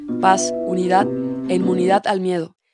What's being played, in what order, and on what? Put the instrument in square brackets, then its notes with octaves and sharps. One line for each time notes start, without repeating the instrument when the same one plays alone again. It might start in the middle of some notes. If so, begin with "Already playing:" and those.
Already playing: [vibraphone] D4
[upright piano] B2 [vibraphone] F4
[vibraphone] E5
B4
E4
F4
B4
[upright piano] C3 [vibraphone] C4
[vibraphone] C4
C4
A3
[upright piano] B2 D3 [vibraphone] B4
[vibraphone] F4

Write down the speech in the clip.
paz, unidad e inmunidad al miedo.